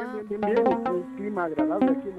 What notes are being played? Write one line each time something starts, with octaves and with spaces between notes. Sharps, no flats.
G#3
A#3
C4
A#3
C4
D#4
C4
C#4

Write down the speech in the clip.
va- bien, bien, bien, un clima agradable aquí en